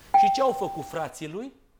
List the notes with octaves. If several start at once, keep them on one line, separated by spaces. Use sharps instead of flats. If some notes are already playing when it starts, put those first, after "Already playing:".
G5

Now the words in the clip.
Și ce au făcut frații lui?